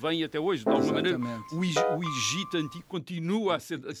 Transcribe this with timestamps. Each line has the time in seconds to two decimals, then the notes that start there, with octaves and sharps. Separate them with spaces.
0.66 A3 C4 D4 E4 F#4 G4
1.22 C6
1.76 G#4 B4 D#5 F5 F#5
2.04 C6 D6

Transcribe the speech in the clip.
vêm até hoje. De alguma Exatamente. maneira, o, o, Egito antigo continua a ser Exatamente.